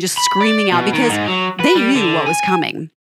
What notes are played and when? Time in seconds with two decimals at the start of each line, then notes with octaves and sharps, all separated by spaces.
0.18 B5
0.41 D5
0.72 B2
0.93 D#3
1.09 G#2
1.28 F#3
1.60 B4
1.75 G3
1.95 D3
2.26 G#5